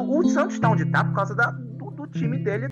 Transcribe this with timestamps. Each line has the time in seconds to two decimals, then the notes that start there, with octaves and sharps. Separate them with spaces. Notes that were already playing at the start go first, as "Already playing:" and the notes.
Already playing: G3 B3
0.24 A3 C4
0.63 C3 E3
2.15 E3
2.24 D3
2.33 C3 E3
2.53 C3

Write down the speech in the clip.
O Santos está onde está por causa da, do, do, time dele.